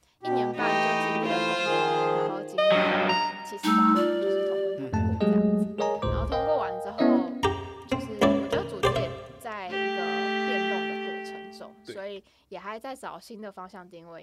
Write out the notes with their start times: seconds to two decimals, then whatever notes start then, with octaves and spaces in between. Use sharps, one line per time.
0.23 B2 G4
0.57 E3 A3 D#4 G4
1.26 F4 C5
1.65 D#3 F3 G#4
2.58 D#5
2.72 G2 F#3
3.09 A#5
3.63 G3 A3 D#4 E6
3.96 F4 D5
4.21 G4
4.93 F2 G#2 A3 A5
5.21 F#3 G#3 A3 G4 G#4 D#5
5.78 G#4 A#4 C#5 D#5 G#5 A#5
6.02 G1 C#2 A2 C5 D6
6.32 A#4 D#5 F5 G5 G#5
6.98 B3 C#4 E4 C#5 D#5 E5
7.43 G4 A#5
7.92 C4
8.22 C#2 E4 C#5 D5
8.53 D#3
8.83 G4 C5 D5
8.96 E5
9.69 A3 G4